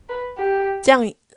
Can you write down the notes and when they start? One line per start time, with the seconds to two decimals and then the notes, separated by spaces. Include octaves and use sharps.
0.09 B4
0.38 G4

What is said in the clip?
这样，